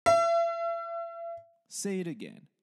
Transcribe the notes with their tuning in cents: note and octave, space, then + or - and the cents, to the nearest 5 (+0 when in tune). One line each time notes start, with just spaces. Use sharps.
E5 +40